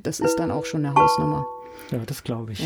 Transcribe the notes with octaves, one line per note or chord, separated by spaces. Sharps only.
E4 B4
F#4 B4 A5 C#6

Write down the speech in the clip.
Das ist dann auch schon eine Hausnummer. Ja, das glaube ich.